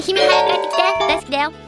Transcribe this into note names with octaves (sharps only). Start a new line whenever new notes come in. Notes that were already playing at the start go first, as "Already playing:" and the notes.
F#4 A4 C#5 D5 F#5
D5 D#5 A5 A#5
G4
E5 A#5 C#6
D7
G4 F5 G#5 D6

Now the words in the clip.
日々早く帰ってきて。大好きだよ。